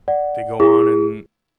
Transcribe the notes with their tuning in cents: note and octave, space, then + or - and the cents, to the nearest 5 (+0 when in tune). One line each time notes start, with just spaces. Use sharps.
D5 +0 F#5 +0
E4 +20 G#4 -30 C#6 +45